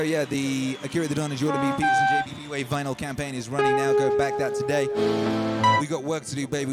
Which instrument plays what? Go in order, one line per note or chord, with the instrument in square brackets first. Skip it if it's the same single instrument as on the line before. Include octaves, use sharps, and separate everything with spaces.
[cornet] C#4
G5
[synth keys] G#4
B5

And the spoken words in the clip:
Yeah, the Akira the Don and Jordan B. Peterson JBP Wave vinyl campaign is running now. Go back that today. We got work to do, baby.